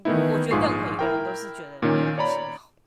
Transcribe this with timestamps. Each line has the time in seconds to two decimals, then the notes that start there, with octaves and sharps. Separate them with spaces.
0.05 D#3 E3 A3 B3 D#4 E4
0.51 A#1 G#2 F4 G#4 C#6 C7
0.99 E4 A#4 G5
1.82 A#2 D#3 C#4
2.18 C#5 D5 A#5 B5